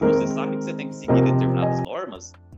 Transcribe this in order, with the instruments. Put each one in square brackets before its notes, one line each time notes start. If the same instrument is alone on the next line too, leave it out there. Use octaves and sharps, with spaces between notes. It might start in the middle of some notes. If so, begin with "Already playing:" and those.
[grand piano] D#3 G#3 C4 A#4
C3 F3 C4 A#4 D#5
D#5 G#5